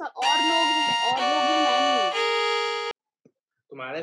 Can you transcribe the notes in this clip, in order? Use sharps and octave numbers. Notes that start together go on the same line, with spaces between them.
F5 A#5
F#4 D5
G#4 A#4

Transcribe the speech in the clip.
और लोग हैं और लोग हैं मैं नहीं हूँ। तुम्हारे